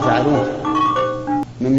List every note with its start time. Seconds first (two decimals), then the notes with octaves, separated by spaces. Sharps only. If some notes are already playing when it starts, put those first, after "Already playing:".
0.02 D#4 D6
0.34 G4 C5
0.65 D#4 D6
0.75 C#6
0.86 D6
0.96 G4 C5 D6
1.27 D4